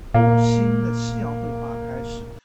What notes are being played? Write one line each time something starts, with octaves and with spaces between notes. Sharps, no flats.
A#2 A#3